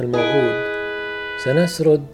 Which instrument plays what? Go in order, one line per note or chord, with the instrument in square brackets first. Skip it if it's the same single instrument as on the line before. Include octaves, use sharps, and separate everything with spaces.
[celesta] E4 D#5 D7 [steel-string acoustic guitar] G#4 [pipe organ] B4